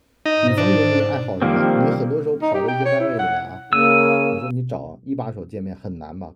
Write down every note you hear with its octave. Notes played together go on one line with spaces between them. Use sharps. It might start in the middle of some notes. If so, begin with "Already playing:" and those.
D#4
G#2
D4
D#3 F3 G3 A#3 C4
D#4
G4
G5
C#5
E4
F#5
C#3 A#3 E6 D#7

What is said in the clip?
底层人民爱好什么，你很多时候跑到一些单位里面啊，你说你找一把手见面很难吧？